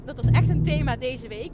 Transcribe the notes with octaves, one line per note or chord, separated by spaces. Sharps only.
A#1 A#2 D#3